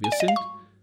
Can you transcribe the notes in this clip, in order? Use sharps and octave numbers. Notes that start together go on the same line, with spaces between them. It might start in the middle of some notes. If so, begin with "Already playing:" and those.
G#5
D5
D#5
F5
C#6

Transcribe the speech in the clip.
Wir sind